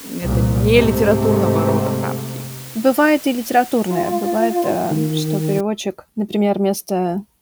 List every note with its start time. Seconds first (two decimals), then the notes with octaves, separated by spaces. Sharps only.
0.23 C2 A#2
0.73 G#2 C3 A3
3.91 F4
4.91 D#3